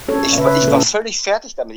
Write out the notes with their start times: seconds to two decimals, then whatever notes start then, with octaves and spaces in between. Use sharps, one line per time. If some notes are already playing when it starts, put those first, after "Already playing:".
0.08 C#4 A4 C#5
0.37 C#3 B4 E5
0.68 C#4 A4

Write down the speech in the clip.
Ich, war, ich war völlig fertig damit.